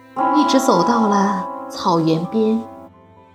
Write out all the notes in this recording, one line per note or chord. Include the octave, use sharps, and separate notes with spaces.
C4 C#4 E4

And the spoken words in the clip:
一直走到了草原边。